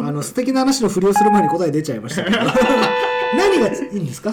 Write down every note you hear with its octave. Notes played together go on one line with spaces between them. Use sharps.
G#5
B4 A5